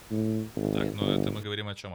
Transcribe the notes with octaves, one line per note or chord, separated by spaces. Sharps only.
A2
G#1
G1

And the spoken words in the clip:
Так, но это мы говорим о чем?